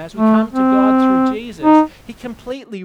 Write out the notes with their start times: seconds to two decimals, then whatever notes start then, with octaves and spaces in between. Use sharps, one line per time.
0.16 A3
0.53 C4
1.64 D#4